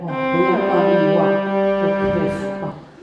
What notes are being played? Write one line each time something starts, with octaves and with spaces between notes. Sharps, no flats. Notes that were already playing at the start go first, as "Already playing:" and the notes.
C4
G3
G3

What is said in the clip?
哇，不用断欲望，就可以福报。